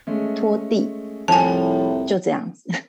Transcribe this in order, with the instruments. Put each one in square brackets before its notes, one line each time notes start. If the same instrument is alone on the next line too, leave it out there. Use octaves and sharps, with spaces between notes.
[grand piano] G#3 A3 C#4
[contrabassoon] C2 [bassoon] A2 [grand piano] F3 [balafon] G#5 A5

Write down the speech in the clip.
拖地，就这样子，